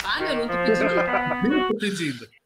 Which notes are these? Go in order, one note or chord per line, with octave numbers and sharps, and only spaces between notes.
D#3
F3
B3
F#4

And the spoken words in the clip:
Olha, eu não tô pedindo. Nem tô pedindo.